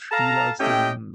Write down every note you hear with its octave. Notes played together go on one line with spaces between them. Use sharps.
A4 F5 A5 A#5
A2 A3 C#4 G4 D#5 G5